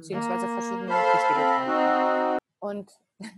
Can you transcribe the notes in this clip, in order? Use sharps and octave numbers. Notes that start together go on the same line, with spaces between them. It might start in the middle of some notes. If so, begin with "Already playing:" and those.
A#3
A4 C5 F5 B5
C4
D#4 F#4